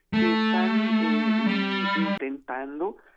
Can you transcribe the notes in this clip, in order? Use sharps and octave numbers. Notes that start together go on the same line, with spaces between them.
A3
G3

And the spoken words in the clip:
están intentando